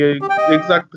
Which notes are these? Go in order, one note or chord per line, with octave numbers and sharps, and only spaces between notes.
G4
G5
D#5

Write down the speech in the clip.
E exact.